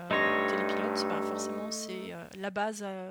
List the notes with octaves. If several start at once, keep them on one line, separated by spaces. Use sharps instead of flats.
G2 A3 D#4 C#5 D#5 C6 A#6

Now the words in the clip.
télépilotes, bah forcément c'est la base